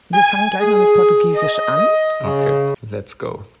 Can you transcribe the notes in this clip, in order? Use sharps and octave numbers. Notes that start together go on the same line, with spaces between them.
G#5
G#4
D#5
C#3